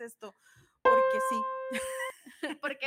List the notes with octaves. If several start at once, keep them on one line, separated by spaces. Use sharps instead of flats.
C5